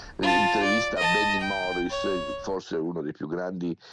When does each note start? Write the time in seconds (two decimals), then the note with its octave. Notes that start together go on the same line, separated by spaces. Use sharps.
0.23 F4 A5
0.63 D5
0.97 D#5 A5
1.41 G5
1.90 C#5